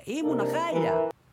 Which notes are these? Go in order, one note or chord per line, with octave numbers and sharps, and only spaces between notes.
C3 A#3 D4 D#4 A4 A#4
E3 A#4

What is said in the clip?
Ήμουνα χάλια.